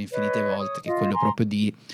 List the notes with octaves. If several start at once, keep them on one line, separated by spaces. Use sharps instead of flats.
B4 C#5 D#5
C#5 D#6
F4 D#5
G#5 A#5 C6